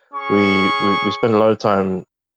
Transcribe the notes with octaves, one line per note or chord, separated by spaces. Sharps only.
C#4 G#4 C#6